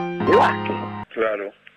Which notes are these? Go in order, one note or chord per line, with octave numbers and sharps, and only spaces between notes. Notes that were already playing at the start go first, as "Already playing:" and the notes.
Already playing: F3 G5
G#2
C6
A#5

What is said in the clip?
de básquet. Claro.